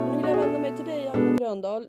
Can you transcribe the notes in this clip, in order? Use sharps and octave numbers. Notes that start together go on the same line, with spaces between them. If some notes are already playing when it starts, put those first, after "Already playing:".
Already playing: B2 A3 C#4 E4 C#5
F#4
G#4
A4
B2 G#3 B3 D4 A4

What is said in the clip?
Men nu vill jag vända mig till dig Arno Gröndahl.